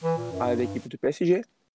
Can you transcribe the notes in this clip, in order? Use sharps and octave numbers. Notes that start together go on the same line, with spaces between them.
E3
A#2
F#2
A#2
G2
G2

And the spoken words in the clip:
a da equipe do PSG,